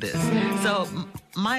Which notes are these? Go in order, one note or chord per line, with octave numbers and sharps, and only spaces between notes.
E3
A#3
A3
G3